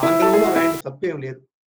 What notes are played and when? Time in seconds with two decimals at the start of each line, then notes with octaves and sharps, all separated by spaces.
0.03 E4
0.22 A4
0.33 G#4
0.44 F#4
0.56 E4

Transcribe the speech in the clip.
ఆంగ్లంలో రాయండి తప్పేం లేదు.